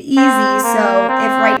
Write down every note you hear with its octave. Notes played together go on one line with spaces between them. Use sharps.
C4
A#3
C4